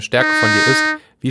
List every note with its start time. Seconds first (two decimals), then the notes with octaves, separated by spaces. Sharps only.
0.20 D#4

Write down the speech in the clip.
Stärke von dir ist, wie